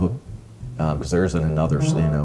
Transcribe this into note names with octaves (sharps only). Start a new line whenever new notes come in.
A2
B2
C#3
D#3
A3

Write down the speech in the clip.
them because there isn't another, you know,